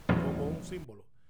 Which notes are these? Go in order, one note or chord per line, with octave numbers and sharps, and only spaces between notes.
A1 E2 B2 F#3